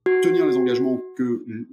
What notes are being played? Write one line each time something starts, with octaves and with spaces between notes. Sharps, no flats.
F#4